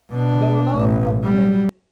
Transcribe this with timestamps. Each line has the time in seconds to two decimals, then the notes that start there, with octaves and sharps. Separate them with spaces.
0.10 B2 D4
0.76 A1 B2
1.23 F#3 G3